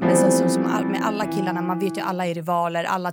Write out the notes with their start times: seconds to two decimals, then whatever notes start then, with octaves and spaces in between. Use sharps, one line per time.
0.02 E3 F3 G3 A3 B3 C4
1.22 E3